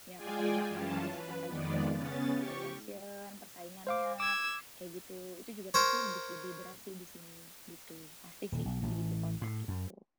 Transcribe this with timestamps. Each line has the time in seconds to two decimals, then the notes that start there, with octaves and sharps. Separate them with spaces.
0.15 G#3 F4 G#4 D5 G5 G#5
0.67 F#2 E3 C#4 F4 A5
1.10 B4
1.47 F2 D#3 G#3 B3 D5
1.95 C#3 B3 C#4 A6
2.32 G4 C#6
3.87 C5 F5 D6
4.20 D6 E6 G#6
5.74 A#4 C5 C#5
8.52 D#1
8.65 B1
8.83 A1
9.41 A2
9.68 F#2